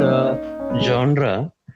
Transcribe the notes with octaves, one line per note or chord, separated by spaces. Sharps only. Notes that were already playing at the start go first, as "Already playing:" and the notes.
Already playing: A#3 C#4 D#4
C#4
B3
G#3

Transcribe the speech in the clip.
the genre